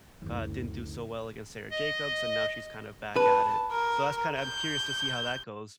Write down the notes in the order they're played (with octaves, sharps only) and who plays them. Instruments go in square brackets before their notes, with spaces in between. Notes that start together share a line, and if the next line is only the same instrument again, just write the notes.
[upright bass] F#1 D2
[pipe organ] D#5
[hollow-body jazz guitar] B4 [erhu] A5
[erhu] A#4
G6